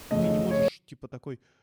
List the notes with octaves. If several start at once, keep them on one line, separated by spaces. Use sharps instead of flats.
F2 C#3 A3 D#5
C#5